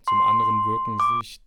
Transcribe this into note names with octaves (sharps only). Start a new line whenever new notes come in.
C6
D6